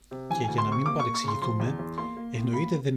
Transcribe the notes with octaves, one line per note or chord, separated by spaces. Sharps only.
C3
E3 G#5
D2 G#5
C6
C3 C#6
A#3 D6
A#3 C#6
C#6
C#3 C6
F3 C6
E2
E2
A#3 C6
A#3
A2
A#3 B5